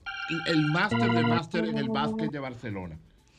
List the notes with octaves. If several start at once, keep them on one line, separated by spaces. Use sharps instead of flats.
G5 F6
A#2 A#3 F5 B5
A3